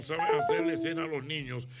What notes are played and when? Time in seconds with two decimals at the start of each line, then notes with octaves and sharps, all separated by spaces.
0.19 G#5
0.29 A4
0.39 F5
0.49 A4
0.59 E4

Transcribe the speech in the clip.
sabes hacerle cena a los niños,